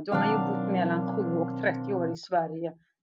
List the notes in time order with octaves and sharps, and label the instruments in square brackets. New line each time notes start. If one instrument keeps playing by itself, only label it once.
[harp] B2 D#3 F#3 [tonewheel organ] C4 [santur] D4 D5 F5